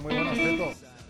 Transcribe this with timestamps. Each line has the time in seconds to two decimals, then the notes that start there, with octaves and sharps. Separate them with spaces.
0.11 B3
0.18 D4
0.25 C4
0.32 A#3
0.38 E4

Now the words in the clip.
Muy buenas, Teto.